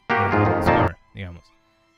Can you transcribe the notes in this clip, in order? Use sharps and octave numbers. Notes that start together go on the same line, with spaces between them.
A#3 F#4 G4
G#2 F4 G#4
F2 D#3
F2 A#2 D#3 A#3 A5